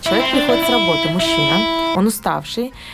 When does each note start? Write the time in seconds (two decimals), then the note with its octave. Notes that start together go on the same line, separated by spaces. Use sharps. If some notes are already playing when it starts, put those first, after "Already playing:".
0.06 E4
0.20 C4
0.34 D4
0.49 E4
0.63 E4
1.20 E4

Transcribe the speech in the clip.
Человек приходит с работы, мужчина, он уставший,